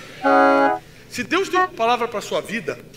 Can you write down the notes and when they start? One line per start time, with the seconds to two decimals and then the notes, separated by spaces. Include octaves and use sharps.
0.24 C#4 E4 G#4 D#5 F#5
1.55 F#4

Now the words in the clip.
Se Deus tem uma palavra para a sua vida,